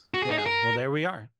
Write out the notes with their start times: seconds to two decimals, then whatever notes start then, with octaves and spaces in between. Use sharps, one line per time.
0.14 F#4
0.22 G#4
0.30 D#4
0.38 G#4
0.46 A#4